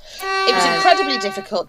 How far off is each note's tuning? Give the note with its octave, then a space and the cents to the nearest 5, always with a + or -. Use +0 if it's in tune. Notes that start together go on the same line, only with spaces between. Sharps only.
G4 -30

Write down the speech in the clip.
It was Um, incredibly difficult.